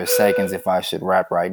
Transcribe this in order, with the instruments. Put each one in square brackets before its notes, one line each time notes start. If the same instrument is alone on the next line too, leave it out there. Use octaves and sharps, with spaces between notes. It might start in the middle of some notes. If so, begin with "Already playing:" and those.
[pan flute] B4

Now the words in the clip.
of seconds if I should rap right